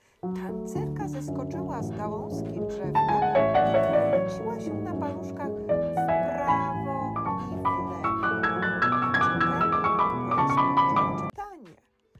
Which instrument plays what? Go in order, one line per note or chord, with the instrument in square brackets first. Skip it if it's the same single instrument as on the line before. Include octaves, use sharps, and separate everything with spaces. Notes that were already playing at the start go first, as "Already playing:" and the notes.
[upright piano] F#3
A3
D2
D3
F#2
F#2
A1
G#3
A1
G#3
D2
A5
G#3 G#5
F#5
A1 C#5 E5
D5 F#5
A1
C#5 E5
A1
D5
F#3 C#5
A3
G#2
F#2
F#2
G#3
E2 D5
E2 F#5
E5 G#5
E2
A1 G#5 B5
A1
A1
D6
F#1 A5 C#6
F#2
B5 D6
F#2
A2 C#6 E6
D6 F#6
A3
E6 G#6
F#3
F#6 A6
B2 E6 G#6
D6
C#6 E6
F#1
G#6
D6 F#6
E2
E6 G#6
G#3 E6
D6
G#3 C#6 E6
B5 D6
B2
D6
C#3 A5 C#6
C#6
B5 D6
C#3
B5 D6
G#1
B5 D6